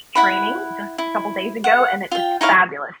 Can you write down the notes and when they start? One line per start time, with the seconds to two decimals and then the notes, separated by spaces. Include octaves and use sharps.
0.15 E4 F#5 B5
0.98 E4
1.64 F#5
2.12 F4 G5
2.41 D#4 E4 C#5 F5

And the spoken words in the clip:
training just a couple days ago, and it is fabulous.